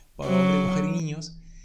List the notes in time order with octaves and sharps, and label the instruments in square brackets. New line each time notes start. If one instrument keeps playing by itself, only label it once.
[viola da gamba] F#3